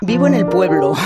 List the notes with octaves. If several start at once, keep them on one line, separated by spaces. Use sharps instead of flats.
F3
D4
A#4
G4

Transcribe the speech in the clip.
Vivo en el pueblo.